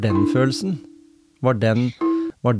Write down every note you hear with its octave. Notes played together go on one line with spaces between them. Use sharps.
E4
D4
E4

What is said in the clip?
den følelsen? Var den, var